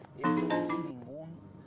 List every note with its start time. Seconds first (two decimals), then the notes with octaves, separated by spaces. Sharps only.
0.24 F3 B3 D#4 A4 C#6
0.37 E4 G#4
0.50 D4 F4 C5 D#5 A5 A#5
0.69 E4 D6